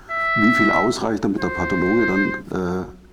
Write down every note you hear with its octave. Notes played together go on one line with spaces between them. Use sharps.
E5
C5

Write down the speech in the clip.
wie viel ausreicht, damit der Pathologe dann äh,